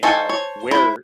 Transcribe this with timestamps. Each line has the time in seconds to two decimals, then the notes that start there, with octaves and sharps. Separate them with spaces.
0.03 D#4 A4 C5 G#5 A5 C#6
0.29 C#5
0.71 E4 C5